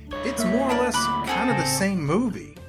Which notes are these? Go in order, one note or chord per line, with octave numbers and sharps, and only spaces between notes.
C2 C#5
A#3 E5 B6
D4 A#4 A5
D2 A#2 B5 D6 F#6
C4 F#4 G#4 A4
C#3 G#5 A#6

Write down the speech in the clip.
it's more or less kind of the same movie.